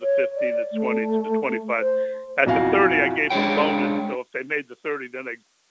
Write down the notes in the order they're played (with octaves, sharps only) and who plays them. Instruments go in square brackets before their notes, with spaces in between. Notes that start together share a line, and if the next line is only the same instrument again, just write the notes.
[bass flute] C#5
D5
A3
C5
[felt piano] B1 F2 E4 F#4 F5 G#5
[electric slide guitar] G#3 D4 D#4 C#5 G5